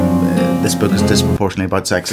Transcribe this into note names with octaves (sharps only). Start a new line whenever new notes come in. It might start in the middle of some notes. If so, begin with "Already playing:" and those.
Already playing: F#2 C#3 F3 C4 D4
A#3 C4
G3
F2 C3 F3 G#3